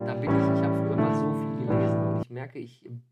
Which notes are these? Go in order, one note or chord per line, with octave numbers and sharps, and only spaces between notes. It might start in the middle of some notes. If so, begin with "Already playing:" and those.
Already playing: A#2 G3 D4
A2 E3 G3 C#4 E4
D3 A3 E4
A2 E3 G3 D4